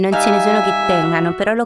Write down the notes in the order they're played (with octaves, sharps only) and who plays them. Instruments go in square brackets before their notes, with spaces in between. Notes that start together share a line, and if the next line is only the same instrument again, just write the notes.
[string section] G3 [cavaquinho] D#4 F5 [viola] E5 [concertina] G#5
[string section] F#4